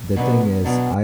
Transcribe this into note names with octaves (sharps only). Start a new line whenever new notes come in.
B2 F#3 B3 D4
E2
B2 F#3 B3 D4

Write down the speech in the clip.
the thing is, I